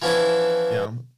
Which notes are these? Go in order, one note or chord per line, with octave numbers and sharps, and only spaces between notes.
E3 F3 B3 C#4 D4 E4